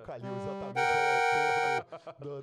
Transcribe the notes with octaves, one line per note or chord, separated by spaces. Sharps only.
G3
A#4 F#5 G5